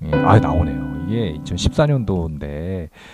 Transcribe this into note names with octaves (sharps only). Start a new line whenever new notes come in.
D3 C4 B4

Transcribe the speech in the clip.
예, 아 나오네요. 이게 2014년도인데